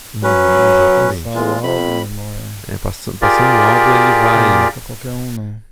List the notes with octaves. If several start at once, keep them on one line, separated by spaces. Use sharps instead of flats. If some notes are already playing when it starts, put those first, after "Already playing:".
F#3 C#4 B4
E2 G#3 F4
F2 B5
F4 G4 G#4 A#4 D5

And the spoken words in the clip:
Uhum, exatamente. Passar o Aldo, meu irmão, é. É, passando, passando o Aldo, ele vai. Não é pra qualquer um, não.